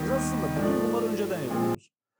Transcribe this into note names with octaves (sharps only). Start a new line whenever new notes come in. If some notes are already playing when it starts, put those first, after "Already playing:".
Already playing: D#2 D#3 G3 B3 D#4
G#2 F3 A3 D4
A#2 F3 G#3 C4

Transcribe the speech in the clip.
Biz aslında bütün bunları önceden yapıyoruz.